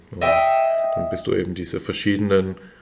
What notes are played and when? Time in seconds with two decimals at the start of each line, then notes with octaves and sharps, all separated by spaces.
0.22 D#5 E5 G5